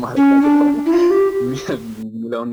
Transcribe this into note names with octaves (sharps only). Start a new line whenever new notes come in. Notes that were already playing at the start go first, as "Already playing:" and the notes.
C#4
D4
E4
F4
G4